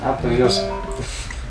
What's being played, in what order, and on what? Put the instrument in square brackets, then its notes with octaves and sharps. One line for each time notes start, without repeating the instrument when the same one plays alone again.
[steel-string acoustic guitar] D#2 D#3
[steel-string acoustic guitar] G3 [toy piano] F5
[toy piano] D5 E5
C5 A#5 B5
G4 D6